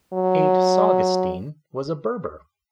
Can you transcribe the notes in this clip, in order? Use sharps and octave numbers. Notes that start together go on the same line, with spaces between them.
F#3